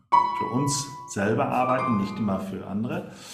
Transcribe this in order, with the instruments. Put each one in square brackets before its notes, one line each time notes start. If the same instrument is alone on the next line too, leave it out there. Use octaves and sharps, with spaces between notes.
[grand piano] B5 C#6
D6
D#6
C6 D6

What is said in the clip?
für uns selber arbeiten, nicht immer für andere.